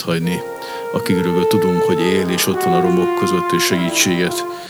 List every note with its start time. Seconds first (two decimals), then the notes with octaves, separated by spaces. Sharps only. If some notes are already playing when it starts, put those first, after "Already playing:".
0.22 F2 C#3 F3 A#4
1.09 A4
1.96 G#2 E3 G#3 G#4
2.25 G4
2.54 F#4
2.83 F4
3.69 G2 D3 G3 E4
4.28 F4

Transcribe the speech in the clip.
hagyni, akikről tudunk, hogy él, és ott van a romok között, és segítséget